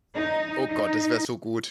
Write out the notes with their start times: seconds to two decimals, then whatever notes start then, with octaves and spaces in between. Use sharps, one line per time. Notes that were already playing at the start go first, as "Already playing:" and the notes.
0.15 D#4
0.70 D#4